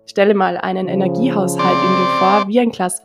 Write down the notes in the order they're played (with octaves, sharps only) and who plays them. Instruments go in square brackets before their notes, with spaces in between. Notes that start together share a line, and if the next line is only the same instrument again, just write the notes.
[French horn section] C#3 F3
[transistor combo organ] C4 D5